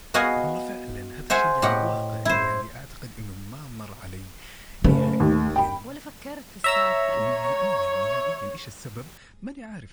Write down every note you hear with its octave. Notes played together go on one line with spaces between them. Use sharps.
B3 F#4 D#5 F5 F#5 G#5
C5 E5 F#5 G#5
A2 G4 D#5 F#5
E4 C5
F#1 C#3 A3
D#2 D#3
G5 B5
C#5 E5 A#5 E6